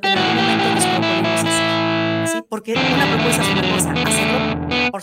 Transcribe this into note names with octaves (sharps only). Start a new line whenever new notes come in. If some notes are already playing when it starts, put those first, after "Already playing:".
G4
A2 E3 F#4
G4
G4
G4
F#4
E4
E4
E4
E2 D3 C4
G3
A3
G3
G3
F#3
B3
A3
B3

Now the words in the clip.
que en algún momento nos proponemos hacer, ¿sí? Porque una propuesta es una cosa, hacerlo, por